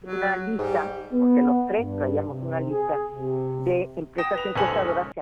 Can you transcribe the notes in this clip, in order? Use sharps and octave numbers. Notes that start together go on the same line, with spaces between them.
F#3
G#2 G3
B3
G2
C3
G#4
C3
G5 D#6 A#6 E7
B4 F7
F#1 B1 A4 C5 G#5 F#7
G#3 C#4